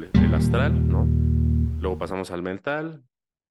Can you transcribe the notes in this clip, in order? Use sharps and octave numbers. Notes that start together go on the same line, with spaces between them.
D#2 A#2 G3